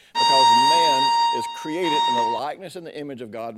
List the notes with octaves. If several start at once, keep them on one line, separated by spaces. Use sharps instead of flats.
A#5
A#5